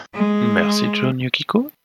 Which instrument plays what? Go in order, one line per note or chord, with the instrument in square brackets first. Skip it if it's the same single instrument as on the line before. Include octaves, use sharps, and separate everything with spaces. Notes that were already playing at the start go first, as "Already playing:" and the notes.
[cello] G#3